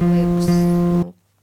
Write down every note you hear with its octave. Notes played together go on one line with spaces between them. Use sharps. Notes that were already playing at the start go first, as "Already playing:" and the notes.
F3
F3